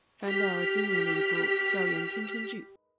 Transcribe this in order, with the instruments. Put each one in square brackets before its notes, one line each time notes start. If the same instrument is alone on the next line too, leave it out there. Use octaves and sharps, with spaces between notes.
[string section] G4 F6 B6